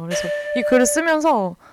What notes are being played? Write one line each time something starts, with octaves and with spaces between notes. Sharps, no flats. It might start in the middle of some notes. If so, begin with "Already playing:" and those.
D5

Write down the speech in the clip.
그래서 이 글을 쓰면서